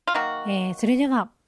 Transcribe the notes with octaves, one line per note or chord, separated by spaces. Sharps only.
F4
D#3 F#3 A#3 F#4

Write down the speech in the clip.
えー、それでは、